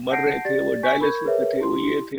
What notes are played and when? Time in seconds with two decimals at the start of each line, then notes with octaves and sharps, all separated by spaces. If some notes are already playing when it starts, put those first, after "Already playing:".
0.11 F#5 A5 G6 A#6 C7 D7
0.45 G4 D5 A6
0.83 G#5 C#6 G6 B6
1.00 A#4 B5 C#6 G6 G#6
1.24 G#4 A#4 B4 C#5 E5
1.60 E4 G4 C6